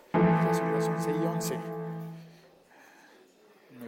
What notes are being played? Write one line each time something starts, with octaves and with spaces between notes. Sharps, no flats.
E3 F3 A3